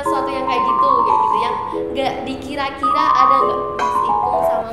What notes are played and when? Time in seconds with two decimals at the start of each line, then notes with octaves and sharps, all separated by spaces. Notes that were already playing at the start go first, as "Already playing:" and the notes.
0.05 E4 G#4 C#5 A#5 C6
0.47 A#5 C6
0.57 A#5 C6
0.68 C6 D6
0.79 C6 D6
0.89 B5 C#6
0.99 A#5 C6
1.10 A5 B5
1.20 A5 B5
1.31 A#5 C6
1.72 E4 G#4 B4 D5
2.83 D#6
2.91 D6
2.98 B5 C#6
3.08 C6 D6
3.19 C#6 D#6
3.29 C#6 D#6
3.39 F4 G#4 B4 D5 C6 D6
3.81 B5 C#6
3.95 A#5 C6
4.09 G#5 A#5
4.23 F#5 G#5
4.33 E5 F#5
4.43 E5 F#5